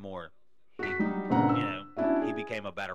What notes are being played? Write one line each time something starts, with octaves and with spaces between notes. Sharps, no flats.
F#4 B6
F#3 G3 D#4
G1 A#2 C#3 C4 F#5 A#5
E6
C#4 D4 E4 F#4 E5
G#4